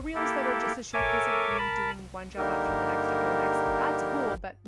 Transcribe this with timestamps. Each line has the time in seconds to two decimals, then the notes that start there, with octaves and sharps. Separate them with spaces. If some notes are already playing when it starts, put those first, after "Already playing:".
0.15 A#3 E4 G4 A4
0.94 A4 A#4 C#5 E5 G#5 D6
1.58 A#4 A5 B5
2.37 D3 G3 A#3 D#4 G4 A#4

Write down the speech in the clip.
reels that are just a showcase of you doing one job after the next after the next, that's cool, but